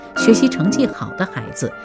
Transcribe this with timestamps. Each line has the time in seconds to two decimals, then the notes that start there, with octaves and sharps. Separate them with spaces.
0.16 F2 F3 C4 D#4 F6
0.65 C3 G#3 D#4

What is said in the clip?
学习成绩好的孩子，